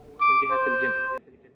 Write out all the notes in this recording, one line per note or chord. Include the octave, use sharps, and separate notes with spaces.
D6
C5